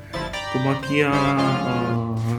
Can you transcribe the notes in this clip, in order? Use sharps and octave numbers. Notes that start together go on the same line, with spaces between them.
G1 F3 E4 A6
D5 G5 A#5 B5
C5 C6
G#1 G3 C5 E5 F5
F3 G#3 C#4 F4 C6 F6